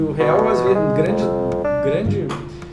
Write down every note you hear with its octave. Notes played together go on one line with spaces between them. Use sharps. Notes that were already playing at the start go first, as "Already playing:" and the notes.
B2
G#3
F2
D4